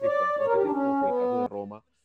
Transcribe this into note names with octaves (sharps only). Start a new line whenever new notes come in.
C#5
D5
C#5
A#4
G4
D4
C#4
B3